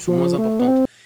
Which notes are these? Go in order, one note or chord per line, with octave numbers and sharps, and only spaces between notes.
F3
A3
B3
C4